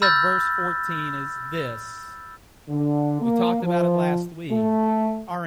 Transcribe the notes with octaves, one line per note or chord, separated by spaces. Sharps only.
B5 E6 F6 G6 A6 A#6
D3
A#3
F3
A3